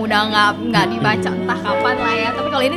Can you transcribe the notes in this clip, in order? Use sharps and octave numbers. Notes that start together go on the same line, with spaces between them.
F4
F#3 F#4
A4 C#5
A#4 E5
D5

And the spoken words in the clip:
udah nggak nggak dibaca entah kapan lah ya tapi kalau ini